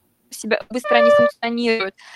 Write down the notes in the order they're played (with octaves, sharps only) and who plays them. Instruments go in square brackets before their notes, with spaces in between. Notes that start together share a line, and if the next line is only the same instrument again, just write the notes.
[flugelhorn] D5